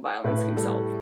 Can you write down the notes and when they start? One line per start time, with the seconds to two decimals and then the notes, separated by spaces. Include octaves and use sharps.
0.24 A2 B4
0.56 G3 A4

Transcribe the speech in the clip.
violence himself.